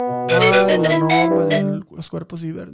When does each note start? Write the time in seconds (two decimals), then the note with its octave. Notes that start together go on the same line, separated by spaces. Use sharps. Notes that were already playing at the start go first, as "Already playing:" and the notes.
Already playing: B3
0.08 B2
0.28 B2 B4
0.40 A4
0.49 B2 B4
0.69 D#3 D#5
0.84 D#5
0.89 E4 E5
1.10 E4 F#5
1.31 G2
1.50 G3 E5